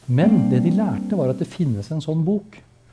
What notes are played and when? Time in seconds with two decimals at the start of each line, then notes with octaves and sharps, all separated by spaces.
0.22 G3 A#3 C4 D4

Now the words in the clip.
Men det de lærte, var at det finnes en sånn bok.